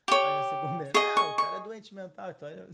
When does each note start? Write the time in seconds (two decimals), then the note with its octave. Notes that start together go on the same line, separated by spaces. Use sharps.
0.08 G4 C#5
0.94 G#4 D#5 C#6
1.17 C#6
1.38 C#6